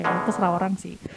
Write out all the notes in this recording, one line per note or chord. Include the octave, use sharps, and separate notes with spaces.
E2 B2 D3 D#3 G#3